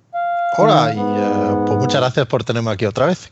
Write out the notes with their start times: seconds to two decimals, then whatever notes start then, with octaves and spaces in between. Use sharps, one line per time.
0.14 F5
0.61 D#3
0.95 G#2 B3